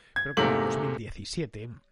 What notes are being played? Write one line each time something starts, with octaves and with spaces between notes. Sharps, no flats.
G#6
E2 G#2 C3 A3 A#3 F#7